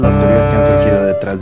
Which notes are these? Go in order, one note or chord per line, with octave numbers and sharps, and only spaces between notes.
C2 G2 D3 D5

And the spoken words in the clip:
las teorías que han surgido detrás